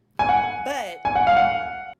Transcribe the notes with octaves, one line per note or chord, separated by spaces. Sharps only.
G#5
F#5
G#5
F#5
F5
F#5